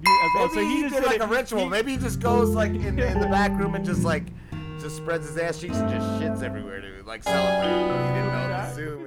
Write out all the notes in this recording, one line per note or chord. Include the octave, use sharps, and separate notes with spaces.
B5 C7
G#1 F#2 C3
F2 G#3 F4 A4
C2 G#2 C3
G1 G3 G#4 G5 A5
E3 G3
D2 A#2 D3 E3 F3
D#3
G2 A3 C4 D#4
F#2 G3 G#4 G#5
B3 D#4 F4 F#4
C3